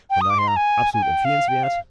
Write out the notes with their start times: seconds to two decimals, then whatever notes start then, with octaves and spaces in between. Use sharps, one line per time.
0.10 G5
0.21 D#6
0.30 D6
0.39 C6
0.48 A#5
0.56 G#5
0.94 G#5
1.02 G5
1.25 F5
1.48 G5
1.63 F5